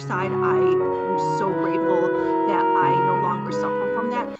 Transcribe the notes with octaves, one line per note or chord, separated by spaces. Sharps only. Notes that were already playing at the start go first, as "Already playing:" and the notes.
Already playing: C#3
G#2 F#4
F#3
C#4 A#4
D#3
E4 B4
F#3 B4
E4 A#4
F#3
C#3
G#3
D#4 B4
G#3
C#4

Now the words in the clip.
side, I am so grateful that I no longer suffer from that.